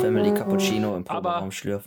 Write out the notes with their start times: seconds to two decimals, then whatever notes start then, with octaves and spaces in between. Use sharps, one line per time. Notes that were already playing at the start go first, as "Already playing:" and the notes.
Already playing: F#4
0.15 G#3
0.46 G3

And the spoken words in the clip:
Family Cappuccino im Aber, Proberaum schlürfen.